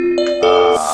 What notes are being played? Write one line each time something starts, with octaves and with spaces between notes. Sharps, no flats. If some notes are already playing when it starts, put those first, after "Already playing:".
Already playing: C4 F4
D5
A4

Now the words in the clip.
ああ。